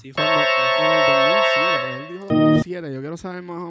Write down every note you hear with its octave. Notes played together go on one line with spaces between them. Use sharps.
C5 C#5 E5 A5 A#5 C#6
A#2 D#3 D#5